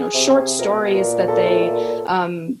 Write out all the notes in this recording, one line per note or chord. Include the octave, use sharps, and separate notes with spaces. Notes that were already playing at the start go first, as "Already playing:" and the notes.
Already playing: G#4
C3
C3
B2 A#4
A#2
A#2 A4
A2
A#2
A#2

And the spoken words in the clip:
know short stories that they um,